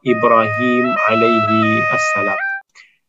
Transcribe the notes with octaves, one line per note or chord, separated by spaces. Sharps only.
D#5
E5
D#5
E5
E5
D#5
G5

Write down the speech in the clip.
Ibrahim alaihi assalam.